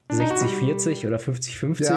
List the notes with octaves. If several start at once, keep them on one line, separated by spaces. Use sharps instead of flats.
D4
D#4
F#4
G3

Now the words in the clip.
60-40 oder 50-50 ja.